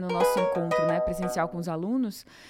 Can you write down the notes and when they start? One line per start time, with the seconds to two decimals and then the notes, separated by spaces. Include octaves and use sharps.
0.09 A#4
0.20 B2 G#4 B4
0.37 A#4 C#5
0.55 B2
0.71 B4 D#5
0.89 B2
1.22 B2